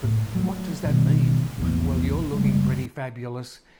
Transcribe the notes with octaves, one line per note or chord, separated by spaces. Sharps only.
A2
F#3 A3
A1 B2 D#3 G3
A#1 E2 A2
F#1 G3 G#3